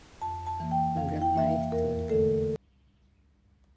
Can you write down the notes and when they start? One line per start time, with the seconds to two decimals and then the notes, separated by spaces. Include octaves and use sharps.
0.22 F2 A5
0.47 A5
0.60 E3 A#3
0.71 G5
0.96 F2 F5
1.22 G5
1.34 E3 A#3 E5
1.47 F5
1.72 E2 A#4
2.09 D3 A3 A4